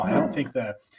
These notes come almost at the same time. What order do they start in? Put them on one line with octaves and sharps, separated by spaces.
F#3 G#3 E4 A#3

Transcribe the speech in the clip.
I don't think the